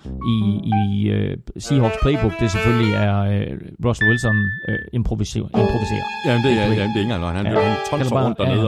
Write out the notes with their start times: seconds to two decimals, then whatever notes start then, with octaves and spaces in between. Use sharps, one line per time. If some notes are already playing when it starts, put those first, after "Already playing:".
0.05 C2
0.21 C#6
0.41 G3
0.56 E3
0.72 G5
1.65 A#2
1.83 A3
1.97 D#5
2.13 A3
2.29 E4
2.54 A3
2.83 A#4
4.01 A6
5.54 G3 A3 G#5 A5
7.56 G4 A4 D5 E5 G#5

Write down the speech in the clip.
i, i øh, Seahawks playbook, det selvfølgelig er øh, Russell Wilson øh, improviserer. improviserer. Jamen, det, er, jamen, det er ikke engang Han, ja, han tonser rundt dernede, ja.